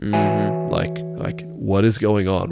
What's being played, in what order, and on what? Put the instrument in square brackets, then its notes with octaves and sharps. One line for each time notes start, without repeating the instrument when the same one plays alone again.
[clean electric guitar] E3 F#4 B4 C#5 E5 G#5